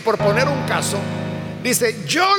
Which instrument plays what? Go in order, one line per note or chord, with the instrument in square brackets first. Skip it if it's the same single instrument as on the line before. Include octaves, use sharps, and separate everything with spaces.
[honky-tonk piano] D#2 [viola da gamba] G#2 F#3 A#3 [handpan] D#3 [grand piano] D#5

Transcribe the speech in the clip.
por poner un caso, dice, yo